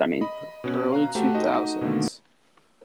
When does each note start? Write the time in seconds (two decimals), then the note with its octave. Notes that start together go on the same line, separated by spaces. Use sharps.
0.21 D#5 B5
0.64 B2 C#4 F#6
0.92 F5 A#5 F#6
1.15 A3 F#4 G4 C5 A5
1.34 D#4 F#4 D#5
1.81 B2 D3 D#3 A3 A#3